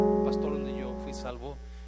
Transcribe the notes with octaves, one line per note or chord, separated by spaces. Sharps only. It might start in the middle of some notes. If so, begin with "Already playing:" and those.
Already playing: F#3 G#3